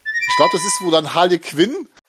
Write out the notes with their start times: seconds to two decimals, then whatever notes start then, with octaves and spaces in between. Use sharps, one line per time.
0.05 A6
0.13 A#6
0.21 D7
0.28 B5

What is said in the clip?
ich glaube, das ist, wo dann Harley Quinn